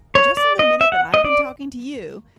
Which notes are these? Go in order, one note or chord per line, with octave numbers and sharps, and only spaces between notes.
C#5
D5
D#5
E5
F#5
D#5
D5